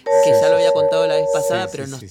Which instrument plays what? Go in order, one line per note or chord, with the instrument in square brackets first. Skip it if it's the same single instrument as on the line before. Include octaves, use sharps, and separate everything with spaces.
[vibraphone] A#4 C#5 A5